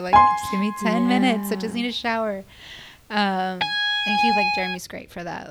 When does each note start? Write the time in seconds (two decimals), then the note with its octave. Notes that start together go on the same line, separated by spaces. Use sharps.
0.13 G#5 C6
3.61 G#5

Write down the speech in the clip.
Like, just give me ten minutes. I just need a shower. Um, and he like Jeremy's great for that.